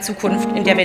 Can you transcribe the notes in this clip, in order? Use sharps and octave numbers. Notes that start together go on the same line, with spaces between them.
G#3 A#3
G3 A3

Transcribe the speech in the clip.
Zukunft, in der wir